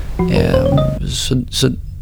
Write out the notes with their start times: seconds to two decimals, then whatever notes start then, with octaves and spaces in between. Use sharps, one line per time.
0.19 F3 F#4
0.36 F2 A#4
0.53 F2 C5
0.66 C#5
0.72 C#3
0.78 D#5